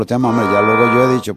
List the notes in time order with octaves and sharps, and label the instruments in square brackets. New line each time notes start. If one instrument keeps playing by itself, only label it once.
[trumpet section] G#3 B3 A#4 D6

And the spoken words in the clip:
los temas, hombre, ya luego yo he dicho,